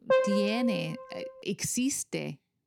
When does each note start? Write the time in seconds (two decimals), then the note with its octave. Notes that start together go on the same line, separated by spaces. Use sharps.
0.10 C5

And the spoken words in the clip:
tiene, eh, existe